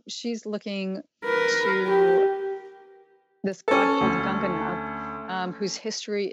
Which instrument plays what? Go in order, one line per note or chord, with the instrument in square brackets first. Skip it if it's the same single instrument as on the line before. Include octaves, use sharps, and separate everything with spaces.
[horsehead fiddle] A#4 B4
G4
[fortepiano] C#4 A4
[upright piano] D2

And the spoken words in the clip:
she's looking to this god called Ganganath, um, whose history